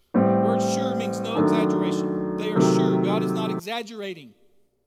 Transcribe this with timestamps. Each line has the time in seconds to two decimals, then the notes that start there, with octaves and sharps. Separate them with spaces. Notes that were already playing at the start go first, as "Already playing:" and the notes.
0.14 A1 A2 G3 C4
1.35 F#2 D#3 A3 D4
2.55 C3 D#3 F#3 A3